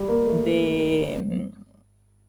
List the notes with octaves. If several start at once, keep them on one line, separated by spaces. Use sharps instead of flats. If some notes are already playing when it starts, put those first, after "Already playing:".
Already playing: G3
A#3
A3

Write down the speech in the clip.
de mm,